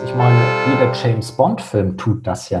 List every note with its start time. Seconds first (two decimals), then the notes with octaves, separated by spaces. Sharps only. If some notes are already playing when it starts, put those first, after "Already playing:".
Already playing: C3 G3
0.20 F4 A4